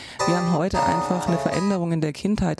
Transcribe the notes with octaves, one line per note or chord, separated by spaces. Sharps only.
G4 B4 C5 D5 D#5 A5
C#3 B3 D4 D#4
C#3 A3
D#5 G#5 B5